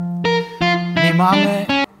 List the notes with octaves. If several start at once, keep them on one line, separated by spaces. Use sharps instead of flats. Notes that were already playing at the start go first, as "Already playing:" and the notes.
Already playing: F3
A#4
F3 F4
E4
D4
C#4